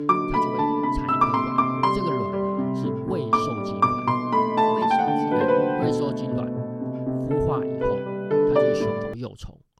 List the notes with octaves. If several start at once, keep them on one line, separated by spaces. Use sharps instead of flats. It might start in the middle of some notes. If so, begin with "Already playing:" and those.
Already playing: D3
F#3 D6
A3 B5
D3 A5
C3 B5
C3 E6
D6
C3 C6
C3 D6
G3 C6
G3
G3
C3
A2
A2
A2 D6
G3
B2 D6
B2 C6
A3 B5
A3 A5
A3 A5
G5
F#5
D3 G5
F#3 B4
C5
B4
D3
B2 A4
A3
B2
B2
C3
C3
C3 A4
C3
G3 B4
G3
D3 A4
G3 D5
A2